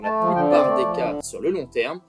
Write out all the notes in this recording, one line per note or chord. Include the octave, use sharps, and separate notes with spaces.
A3 A5
F3
D3 G5
C4 D5
A3
F3
D3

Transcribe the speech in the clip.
la plupart des cas sur le long terme.